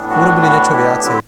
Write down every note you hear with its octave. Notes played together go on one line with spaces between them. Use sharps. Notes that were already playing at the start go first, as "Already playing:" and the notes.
Already playing: A2 E3 B3 D4
F#4
F#4
E4 G4
D3 F#3 C4 E4 G4